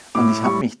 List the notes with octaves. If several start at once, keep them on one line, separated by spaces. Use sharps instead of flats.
A2 D6
G3 C#6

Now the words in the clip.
und ich habe mich